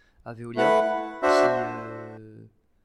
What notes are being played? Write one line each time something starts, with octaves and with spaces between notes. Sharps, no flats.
A3 E4 B4 F#5
D4 F#4 C5 E5